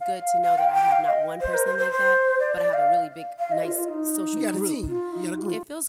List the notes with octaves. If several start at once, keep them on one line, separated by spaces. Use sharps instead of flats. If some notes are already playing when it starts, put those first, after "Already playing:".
Already playing: F5
F5
G5
G5
F5
D#5
C5
A#4
C5
C5
C5
D5
D5
F5
F5
D#5
F4
F4
D#4
F4
D#4
G4
F4